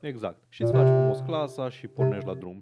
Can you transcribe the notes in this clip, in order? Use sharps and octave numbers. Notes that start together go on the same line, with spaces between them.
A#2
C3
C3